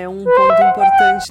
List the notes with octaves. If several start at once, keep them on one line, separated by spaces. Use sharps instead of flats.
B4
C5
E5
F#5
G5
G5
F#5